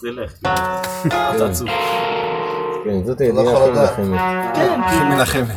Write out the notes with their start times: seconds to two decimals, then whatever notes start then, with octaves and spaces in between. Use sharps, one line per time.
0.45 F#3 A4
1.11 A3 F4 G#4
1.68 F#4 A4 A#4 C5 F5
3.55 B2
4.10 F#3
4.42 A#2
4.78 F#3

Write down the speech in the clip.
תלך, כאילו, מה אתה כן. עצוב? כן, זאת לא הידיעה הכי. מנחמת. כן, הכי כאילו, מנחמת.